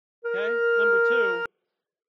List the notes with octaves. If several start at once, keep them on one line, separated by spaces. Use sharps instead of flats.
A#4